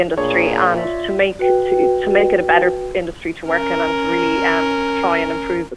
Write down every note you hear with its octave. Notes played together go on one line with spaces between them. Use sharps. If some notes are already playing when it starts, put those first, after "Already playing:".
A#2 D4 G#4 C#5
F4 D5 E5
F#4 B4 G5
C#4 A#4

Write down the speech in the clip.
industry, and to make to, to make it a better industry to work in and to really um, try and improve the